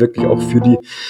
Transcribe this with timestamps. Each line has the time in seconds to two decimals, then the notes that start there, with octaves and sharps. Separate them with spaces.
0.18 E2 A#2 A#3 F4 A4
0.61 B4 F#5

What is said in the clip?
wirklich auch für die